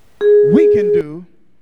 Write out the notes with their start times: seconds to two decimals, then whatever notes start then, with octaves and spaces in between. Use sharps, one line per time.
0.21 G#4